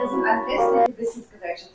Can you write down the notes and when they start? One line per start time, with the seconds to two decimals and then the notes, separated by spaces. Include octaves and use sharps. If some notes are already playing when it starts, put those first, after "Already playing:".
Already playing: B3 B4 C#5
0.13 F#3 C#4 E4
0.56 G3 A#3 C#4